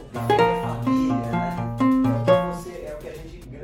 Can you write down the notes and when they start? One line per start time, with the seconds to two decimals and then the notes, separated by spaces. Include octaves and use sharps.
0.16 A#2
0.30 G#4
0.39 F3 A#4
0.63 A#2
0.87 C4
1.10 A#2
1.33 F3
1.57 A#2
1.80 C4
2.04 A#2
2.27 F3 C#5